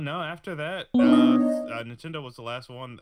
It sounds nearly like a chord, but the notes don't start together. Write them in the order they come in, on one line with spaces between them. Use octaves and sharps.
B3 C#5 D#4 D4 D#5